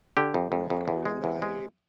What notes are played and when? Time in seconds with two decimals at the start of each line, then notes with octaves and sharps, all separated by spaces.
0.17 D3 G4
0.34 F2
0.52 F2
0.70 F2
0.88 E2
1.05 G#3
1.24 E2
1.42 G#3